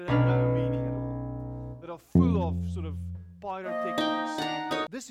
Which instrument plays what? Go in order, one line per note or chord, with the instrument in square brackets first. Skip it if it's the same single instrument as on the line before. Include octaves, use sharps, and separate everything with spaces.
[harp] B1 C#4 D4 B4 F6
[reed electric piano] F2
[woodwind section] F3 A#3 D#5
[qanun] D#4 G5
[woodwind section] D#3 D4 [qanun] F#5 A#5
[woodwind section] D2 A#4 D#6 [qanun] D#4 C#5